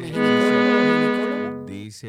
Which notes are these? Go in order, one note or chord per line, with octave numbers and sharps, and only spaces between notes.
G#3 B3